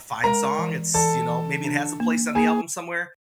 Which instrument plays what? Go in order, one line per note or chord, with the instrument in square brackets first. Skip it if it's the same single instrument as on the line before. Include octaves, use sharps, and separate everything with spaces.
[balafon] G#3 [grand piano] A#4 A#5
[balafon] E3
[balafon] E3 [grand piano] A4 A5
[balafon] E3
D4
A#3
[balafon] A#3 [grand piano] G#4 G#5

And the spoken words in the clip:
fine song. It's you know maybe it has a place on the album somewhere.